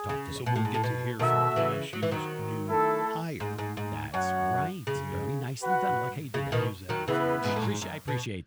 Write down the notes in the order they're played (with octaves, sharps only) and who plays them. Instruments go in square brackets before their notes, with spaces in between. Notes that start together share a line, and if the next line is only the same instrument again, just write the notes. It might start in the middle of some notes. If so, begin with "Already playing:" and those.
Already playing: [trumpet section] G#4
[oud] C#3
B2
A2
G#2
A2
B2
[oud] B2 D#3 [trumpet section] F#4 A4 E5
[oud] C#3 E3
F#3
E3
D#3 F#3
[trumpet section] A3 E4 A4
[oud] G#2
G#2
G#2
[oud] F#2 [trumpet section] F#4 C#5 F#5
[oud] C#3
[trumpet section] F#4 B4 F#5
[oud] C#3
B2 D#3
D#3 F#3
[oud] C#3 E3 [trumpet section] B3 E4 B4 E5
[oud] G#2
A2
G#2
F#2
B2